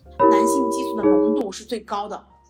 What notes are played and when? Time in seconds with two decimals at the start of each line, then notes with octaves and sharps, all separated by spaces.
0.20 E4 G4 A#4 C#5 B5
1.03 D#4 G#4 C#5